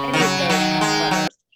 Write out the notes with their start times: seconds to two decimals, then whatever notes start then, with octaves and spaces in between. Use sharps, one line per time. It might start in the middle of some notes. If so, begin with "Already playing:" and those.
Already playing: C#3
0.13 D#3
0.20 F#3
0.39 C#3
0.50 D#3 F#3
0.81 G#3
1.11 F#3